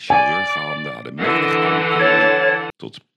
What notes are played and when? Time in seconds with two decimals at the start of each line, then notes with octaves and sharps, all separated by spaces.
0.10 D5 G#5
1.20 D3 E3 A#4 D#5 F#5
1.99 C#5 A5